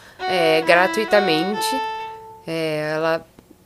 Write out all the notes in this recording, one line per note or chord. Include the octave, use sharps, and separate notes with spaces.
F#4
E4
F#4
A4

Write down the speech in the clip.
é, gratuitamente. É, ela